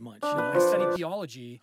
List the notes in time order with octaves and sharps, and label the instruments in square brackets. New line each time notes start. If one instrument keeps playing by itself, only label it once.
[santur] D4
B4
F3
D5